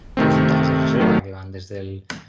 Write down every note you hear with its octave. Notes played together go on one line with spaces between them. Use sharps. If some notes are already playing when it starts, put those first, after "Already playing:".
C3 D#3 A3 C4
D#3 F#3 A3